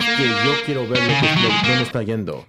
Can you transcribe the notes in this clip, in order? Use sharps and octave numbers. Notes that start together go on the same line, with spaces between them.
A#3
C#4
C#3
D#3
F#3
G#3
A#3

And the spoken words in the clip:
sí, que yo quiero ver lo que lo, dónde está yendo.